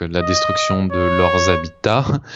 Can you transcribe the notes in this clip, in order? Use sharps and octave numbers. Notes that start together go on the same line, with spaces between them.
D#5
C#5